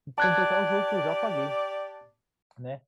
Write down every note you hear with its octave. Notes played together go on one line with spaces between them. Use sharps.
G4 D5 A5 F#6 G#6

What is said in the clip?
completar o jogo que eu já paguei. Né?